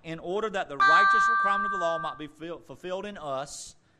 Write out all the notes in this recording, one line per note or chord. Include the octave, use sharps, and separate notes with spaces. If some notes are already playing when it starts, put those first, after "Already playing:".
D6 G6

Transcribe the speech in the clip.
In order that the righteous requirement of the law might be fulfilled in us.